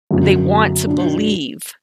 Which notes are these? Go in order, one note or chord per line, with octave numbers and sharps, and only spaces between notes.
F#2 D3 F#3 B3
B2 F#3 D4